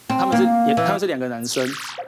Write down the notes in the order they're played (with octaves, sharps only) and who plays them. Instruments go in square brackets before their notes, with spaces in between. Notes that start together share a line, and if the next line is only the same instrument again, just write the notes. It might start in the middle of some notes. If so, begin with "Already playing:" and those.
[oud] C4
A#3
E3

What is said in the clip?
他们是也他们是两个男生，